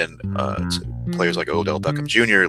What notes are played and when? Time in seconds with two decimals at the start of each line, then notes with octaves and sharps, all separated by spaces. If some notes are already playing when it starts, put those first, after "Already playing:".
0.24 G2
0.57 F2
0.84 A#1
1.07 F3
1.53 G2
1.87 D3